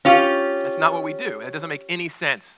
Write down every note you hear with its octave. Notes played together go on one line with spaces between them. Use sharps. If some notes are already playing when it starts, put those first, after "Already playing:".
C#4 F4 G4